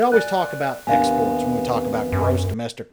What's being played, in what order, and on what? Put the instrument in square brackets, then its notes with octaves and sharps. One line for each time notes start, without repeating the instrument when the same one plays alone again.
[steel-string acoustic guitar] D5 G#5 [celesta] F#6
[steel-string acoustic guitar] D#2 C3 B3 [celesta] D4 F5 G#5
[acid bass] F#2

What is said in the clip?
always talk about exports when we talk about gross domestic